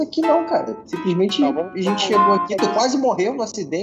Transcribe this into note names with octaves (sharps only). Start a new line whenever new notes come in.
D#4 A4 E5 A5
D#4 E4
F#3
F2 G#3 D#4 C5 G#5
A#2 F3 G#3 C4 D4 F4
A#2 G3 A#3 D#4 F4 G#5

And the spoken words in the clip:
aqui não, cara. Simplesmente Tá, vamos- a gente vamos- chegou aqui, tu quase morreu no acidente,